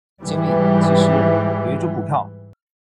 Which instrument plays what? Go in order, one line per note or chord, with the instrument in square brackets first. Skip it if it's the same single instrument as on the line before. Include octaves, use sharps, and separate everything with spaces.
[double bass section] G#2 E3 G3